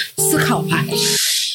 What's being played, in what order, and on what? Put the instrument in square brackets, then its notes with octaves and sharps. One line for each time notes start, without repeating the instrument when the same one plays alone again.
[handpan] D#3 [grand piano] G4 A4
[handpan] D#3
F#3
A#3
[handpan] A3 [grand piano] G#4 A#4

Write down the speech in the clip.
思考吧。